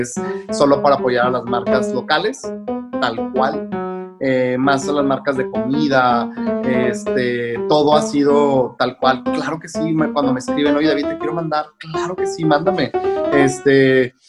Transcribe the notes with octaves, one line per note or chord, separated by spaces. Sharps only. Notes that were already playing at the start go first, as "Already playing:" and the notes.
F#3
G3
A3
G#3
G3
F#3
G3
A3
G#3
G#3
B3
C4
B3
A3
G#3
F#3
G3
G3
G#3
G3
A3
A#3
C4
A#3
A#3
A3
A#3
A3
G#3
G#3
G3
A3
A#3
B3
C4
A3
A#3
B3
C4
D4
D#4
E4
F4
F4
G4
G4
F#4
F#4
G4
D#4
E4
F4
F#4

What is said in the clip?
es solo para apoyar a las marcas locales, tal cual. Eh, más a las marcas de comida, este, todo ha sido tal cual. Claro que sí, cuando me escriben, oye David, te quiero mandar, claro que sí, mándame. Este,